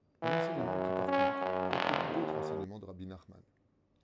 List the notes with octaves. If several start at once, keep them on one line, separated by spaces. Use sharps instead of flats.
E3
F#2
C#4
F#2
F1
D#2